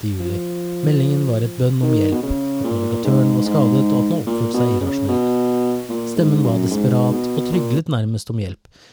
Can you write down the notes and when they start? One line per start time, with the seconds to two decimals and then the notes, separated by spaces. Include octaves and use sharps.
0.20 F3
1.83 D#3
2.12 B2
2.23 C#3
2.64 A#2
3.04 G#2
3.45 G#2
4.26 A#2
4.54 B2
4.81 C#3
5.08 B2
5.89 A#2
6.16 G#2
6.44 F#2
6.71 G#2
7.11 B2
7.52 A#2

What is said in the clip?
juli. Meldingen var et bønn om hjelp, at navigatøren var skadet og at han oppførte seg irrasjonelt. Stemmen var desperat og tryglet nærmest om hjelp,